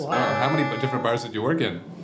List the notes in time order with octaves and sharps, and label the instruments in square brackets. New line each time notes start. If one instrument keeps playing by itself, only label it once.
[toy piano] C#4 C#5 D5 [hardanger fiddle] D4 [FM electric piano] G#5 [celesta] E6